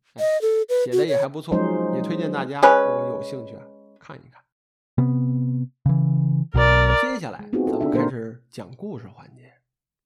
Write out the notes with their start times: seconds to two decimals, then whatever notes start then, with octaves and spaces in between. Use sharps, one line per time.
0.19 D#5
0.42 A4
0.69 B4
0.92 F#4
1.08 C#5
1.52 F3 F#3 G#3 C#4 D#4 C5
2.63 G#3 C#4 B4
4.98 C3 B3
5.86 C#3 E3
6.54 B1 B2 A#4 D5
7.39 G#3
7.53 B3 C4 D#4 F4 F#4 G#4
7.67 E4 A4
7.81 D4 E5
7.93 A#2 A#3 D4 A#4 C5